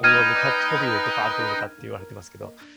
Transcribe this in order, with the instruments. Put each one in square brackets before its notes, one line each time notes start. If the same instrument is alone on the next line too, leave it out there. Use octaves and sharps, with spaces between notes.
[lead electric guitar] D#4 [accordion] B4 D#5 G5 [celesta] F6 G#6 D#7